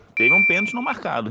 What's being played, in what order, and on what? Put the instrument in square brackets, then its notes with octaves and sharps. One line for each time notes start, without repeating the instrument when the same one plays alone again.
[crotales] D7